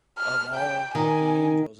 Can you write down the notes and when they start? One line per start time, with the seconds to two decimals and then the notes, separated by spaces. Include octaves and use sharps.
0.18 F6
0.55 G5
0.95 D#3 G#5